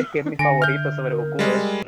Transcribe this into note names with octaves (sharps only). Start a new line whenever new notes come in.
D3 G#5 A#6 C#7 D7
E5 F6 G6
A#4
G3 G#3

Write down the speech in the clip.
es que es mi favorito sobre Goku, él.